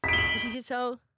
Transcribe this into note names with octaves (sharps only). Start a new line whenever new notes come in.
B6 D7 F#7 G7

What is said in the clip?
Dus die zit zo